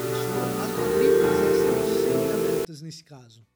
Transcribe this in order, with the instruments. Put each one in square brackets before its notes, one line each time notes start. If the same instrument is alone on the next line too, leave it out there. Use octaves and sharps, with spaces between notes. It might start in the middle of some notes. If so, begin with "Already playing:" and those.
Already playing: [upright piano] B1 B2 F#3 B3 D4 [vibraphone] G4 A4
[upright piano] B1 B2 F#3 B3 D4
[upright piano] F1 D#2 D#3 F#3 [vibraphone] G#4 A#4
[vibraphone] G4 A4
F4 G4
[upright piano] F1 D#2 D#3 F#3 [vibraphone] F4
[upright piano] C3 E3 A3
C3 E3 A3